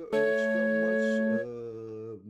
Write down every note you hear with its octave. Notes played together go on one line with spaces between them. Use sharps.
A3 C#5